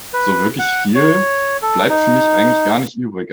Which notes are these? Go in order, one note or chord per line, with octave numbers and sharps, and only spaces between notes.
B4
F#5
C#5
A4
D#4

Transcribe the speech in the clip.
So wirklich viel bleibt für mich eigentlich gar nicht übrig.